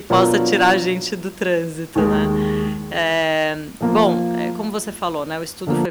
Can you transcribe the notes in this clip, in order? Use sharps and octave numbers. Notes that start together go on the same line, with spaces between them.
B2 F#3 D4 F4 A#4
D#2 D#3 G#3
F3 A#3 F4
D3 F3 A#3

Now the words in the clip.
possa tirar a gente do trânsito, né? É, bom, é, como você falou, né, o estudo foi